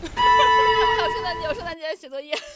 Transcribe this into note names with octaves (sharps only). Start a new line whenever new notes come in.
A4 B5